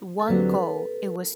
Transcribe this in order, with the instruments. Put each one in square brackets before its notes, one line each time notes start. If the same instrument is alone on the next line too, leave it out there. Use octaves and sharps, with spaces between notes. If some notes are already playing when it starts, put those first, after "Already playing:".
[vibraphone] A4
[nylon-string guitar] D2 D3 F#3 C4 G4 [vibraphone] B4